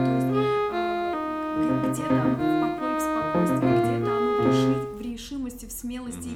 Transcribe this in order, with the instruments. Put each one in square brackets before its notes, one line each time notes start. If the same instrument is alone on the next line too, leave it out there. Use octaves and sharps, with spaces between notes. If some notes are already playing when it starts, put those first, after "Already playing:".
Already playing: [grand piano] C3 [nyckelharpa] F4
[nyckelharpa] G#4
F4
D#4
[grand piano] D#3
C3
C3
[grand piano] D#3 [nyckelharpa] D#4
[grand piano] C3
D#3
C3
[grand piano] D#3 [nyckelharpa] F4
[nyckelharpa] D#4
[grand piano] D#3
F3
C3
[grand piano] C3 [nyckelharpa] F4
[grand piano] A#2
A#2
[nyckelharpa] G#4
[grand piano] A#2
C3